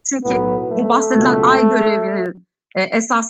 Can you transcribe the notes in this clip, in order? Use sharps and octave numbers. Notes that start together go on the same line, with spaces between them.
B1 A2 F#3 B3
A3
C#2 B2 F#3